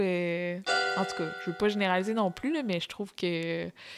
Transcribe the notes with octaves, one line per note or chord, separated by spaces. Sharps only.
F#4 G4 B4 D5 F5 D6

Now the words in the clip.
euh, en tout cas, je veux pas généraliser non plus, mais je trouve que euh,